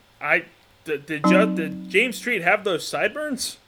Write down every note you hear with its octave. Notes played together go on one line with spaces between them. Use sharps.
F#3 C4 D#4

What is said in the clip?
I did did, did James Street have those sideburns?